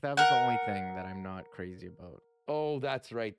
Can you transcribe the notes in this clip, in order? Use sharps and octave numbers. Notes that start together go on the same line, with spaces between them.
A#4 F#5